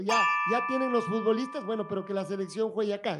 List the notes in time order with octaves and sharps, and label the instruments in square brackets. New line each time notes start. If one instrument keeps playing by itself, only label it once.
[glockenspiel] A5 B5 D6 A6 D7 E7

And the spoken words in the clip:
eh, Ya, ya tienen los futbolistas, bueno, pero que la selección juegue acá.